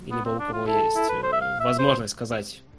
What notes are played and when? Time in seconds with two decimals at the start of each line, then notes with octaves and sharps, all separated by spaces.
0.11 B3
0.25 C4
0.39 D4
0.53 F4
0.67 E4 A4
0.96 E4
1.09 B4
1.23 C5
1.33 E5
1.41 F5
1.60 E5
1.79 C5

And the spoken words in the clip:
И Либо у кого есть э, возможность сказать